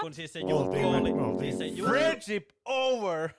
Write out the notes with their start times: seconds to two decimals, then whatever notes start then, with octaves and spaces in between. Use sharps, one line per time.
0.42 F#2
0.79 A3 C4 G#4
1.83 C#3 E6 F#6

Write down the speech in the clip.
kun siis se juttu Oltiin me, oli, me oltiin. siis se juttu, Friendship over!